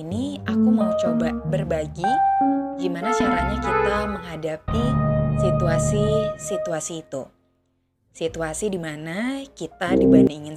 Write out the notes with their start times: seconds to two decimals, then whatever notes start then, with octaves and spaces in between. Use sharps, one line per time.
0.11 G2
0.48 A3
0.81 D#5
1.06 A#3
1.45 D#3
1.67 D2
2.04 G5
2.41 C#4
3.02 A4 F5
3.20 B3
3.39 C2
3.63 G#4 A4 B4
4.68 D#1 D2 D#5
9.88 C2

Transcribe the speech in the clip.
ini aku mau coba berbagi gimana caranya kita menghadapi situasi-situasi itu. Situasi di mana kita dibandingin